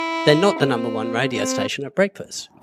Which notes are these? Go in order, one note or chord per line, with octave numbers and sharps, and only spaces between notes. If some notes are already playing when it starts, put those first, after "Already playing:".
Already playing: E4
C4
C4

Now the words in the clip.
They're not the number one radio station at breakfast.